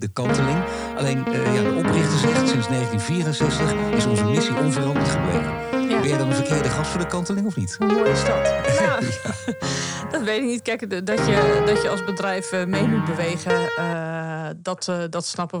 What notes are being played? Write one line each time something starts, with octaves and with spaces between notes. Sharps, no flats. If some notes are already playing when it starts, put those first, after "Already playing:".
G#3
C#2 C#3 A#3
A#3
A#3
G#3
C4
G2 D#3 G#3
A#3
C4
A#3
C#2 C3 D#3 A#3
G#3
G#3
A#3
G#3
G#3
A#3
C4
C#4
C#2 C3 D#3 C#4
A#3
C4
G4
D#4
C#4
C#2 C#3 A#4
G4
G#4
A#4
C#2 C#3 C5
C#5
D#5
C#5
C5
F2 C#3
C5
C#2 C3 D#3 A#4
G#4
G#4
A#4
G2 D#3
A#4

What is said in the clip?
De Kanteling. Alleen uh, ja, de oprichter zegt, sinds 1964 is onze missie onveranderd gebleken. Ben jij dan een verkeerde gast voor De Kanteling of niet? Hoe mooi is dat? Nou, dat weet ik niet. Kijk, dat je, dat je als bedrijf eh, mee moet bewegen, uh, dat, dat snappen